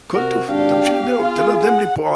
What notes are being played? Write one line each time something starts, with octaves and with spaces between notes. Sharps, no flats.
C3 F#4 A#4
G#1 D4 G4 F5
B3
F4 G#4
F#5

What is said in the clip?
הכל טוב, תמשיך לראות, תרדם לי פה